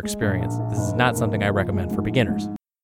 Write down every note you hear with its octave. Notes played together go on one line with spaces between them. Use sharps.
G#3
A#1
A#1
A#1
F1
A#3
F1
F1
F3
G#3
G#2
F3
G#2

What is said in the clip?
experienced. This is not something I recommend for beginners.